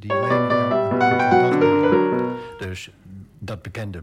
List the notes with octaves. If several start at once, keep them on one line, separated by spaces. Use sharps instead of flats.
G3 C#5
C#5
B2 D5
B2 D5
G3 E5
B2
F#5
B2
G5
F#3 F#5
D3
A#4
D3
B4
F#3 A#4
B2